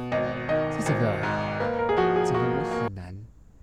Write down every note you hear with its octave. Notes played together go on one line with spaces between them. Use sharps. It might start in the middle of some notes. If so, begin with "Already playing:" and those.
Already playing: B2
G#1 D#5
D#3 D#5
G#1
G#2
A#3 B4
A#4
G#4
F3 F#4
G#4
A#3 F#4
A#3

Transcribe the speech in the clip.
这整个整个我很难